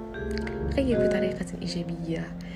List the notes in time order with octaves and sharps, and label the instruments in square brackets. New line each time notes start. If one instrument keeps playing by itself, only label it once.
[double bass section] C2 A3 [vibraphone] G4 G#4
[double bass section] F#1 C#2 E3
[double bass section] C3 G#3 A#3 [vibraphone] F#4 G#4 D#5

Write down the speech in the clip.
غير بطريقة إيجابية.